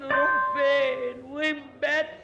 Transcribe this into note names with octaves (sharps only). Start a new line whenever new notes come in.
D5 C6 G6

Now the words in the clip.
نروح فين ونبات